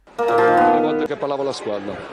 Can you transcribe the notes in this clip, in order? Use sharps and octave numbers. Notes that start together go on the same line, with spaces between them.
A#3
A#2
F3
D#3
B3